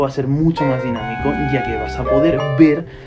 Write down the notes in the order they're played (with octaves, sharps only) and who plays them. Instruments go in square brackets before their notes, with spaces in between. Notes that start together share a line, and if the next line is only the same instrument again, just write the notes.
[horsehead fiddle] A#4 C5 [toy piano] F5 A#5
[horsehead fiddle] F#5 G#5 [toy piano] C6
[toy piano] G#4 C#5 D#5 [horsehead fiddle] C5
[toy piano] A4 G5 C6 [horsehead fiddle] D5